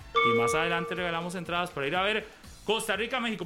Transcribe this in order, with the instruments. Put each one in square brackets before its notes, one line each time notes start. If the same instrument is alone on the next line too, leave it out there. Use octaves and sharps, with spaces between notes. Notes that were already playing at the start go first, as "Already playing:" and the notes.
[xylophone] A#4 D6 C#7